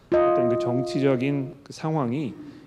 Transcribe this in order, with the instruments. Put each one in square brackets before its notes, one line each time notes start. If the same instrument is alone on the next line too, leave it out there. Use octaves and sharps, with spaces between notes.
[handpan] F4 D#5